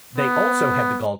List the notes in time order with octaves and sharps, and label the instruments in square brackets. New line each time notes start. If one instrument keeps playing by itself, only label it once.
[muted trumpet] B3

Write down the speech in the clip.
They also had the gall